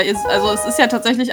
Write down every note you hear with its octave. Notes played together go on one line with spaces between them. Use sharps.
G#5
B4
G#5
D#5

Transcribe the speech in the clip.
Ihr, also es ist ja tatsächlich